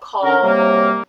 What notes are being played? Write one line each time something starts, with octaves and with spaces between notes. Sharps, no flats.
D3 C#4 A#4
C3 G3 A#3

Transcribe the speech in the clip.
called